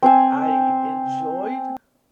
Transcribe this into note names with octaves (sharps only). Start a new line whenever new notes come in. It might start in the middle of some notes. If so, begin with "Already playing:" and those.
C4 C5 G#5